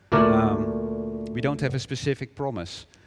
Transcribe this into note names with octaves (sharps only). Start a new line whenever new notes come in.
D2 A#2 A3 D4 A#4 D5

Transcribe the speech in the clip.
Um, we don't have a specific promise